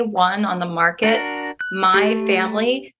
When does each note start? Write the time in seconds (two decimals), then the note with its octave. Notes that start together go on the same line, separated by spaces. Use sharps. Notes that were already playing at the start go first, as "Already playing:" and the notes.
1.03 D4 F#4 A#4
1.61 F#6
1.94 A3 G4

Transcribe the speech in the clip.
one on the market, my family